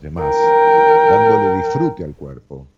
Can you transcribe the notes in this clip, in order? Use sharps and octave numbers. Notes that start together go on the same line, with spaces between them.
A#4 G5